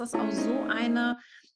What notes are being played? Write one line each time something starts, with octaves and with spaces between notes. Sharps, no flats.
A3 C#4 E4
C4 D#4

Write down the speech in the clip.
das auf so eine